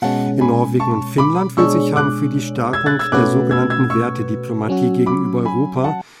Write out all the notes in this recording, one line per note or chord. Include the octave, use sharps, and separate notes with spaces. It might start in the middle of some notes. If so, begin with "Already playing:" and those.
B2 G#3 C#4 F#5 A5
G#5 B5
A5 C#6
B5 D6
B2 G#3 D4 G#4 C#5 C#6 E6
D6 F#6
E6 G#6
F#6 A6
E6 G#6
B2 A3 C#4 F#4 B4 D6 F#6
E6 G#6
E6 G#6
C#6 E6
F#3 C#4 F#4
B5 D6
G#5 B5
F#5 A5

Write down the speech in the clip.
In Norwegen und Finnland will sich Han für die Stärkung der sogenannten Wertediplomatie gegenüber Europa